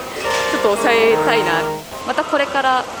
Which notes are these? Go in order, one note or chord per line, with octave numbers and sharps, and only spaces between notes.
A#4 C5 D5 F5 A5 A#5
F3 G#3 A#3 C#4 E4
D#3 G#3 A#4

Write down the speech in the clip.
ちょっと抑えたいな。またこれから